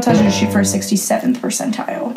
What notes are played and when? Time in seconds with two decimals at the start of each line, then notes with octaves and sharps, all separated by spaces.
0.09 E3
0.17 F#2
0.25 G2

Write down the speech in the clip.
tells you to shoot for a 67th percentile.